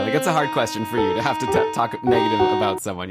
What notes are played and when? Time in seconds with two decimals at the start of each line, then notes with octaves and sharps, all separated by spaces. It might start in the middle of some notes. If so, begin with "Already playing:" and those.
Already playing: C4
0.40 D#4
0.97 A4
1.47 G4
1.54 A4
2.07 F#4
2.11 D#4 G4
2.39 F#4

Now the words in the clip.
Like it's a hard question for you to have to t- talk negative about someone.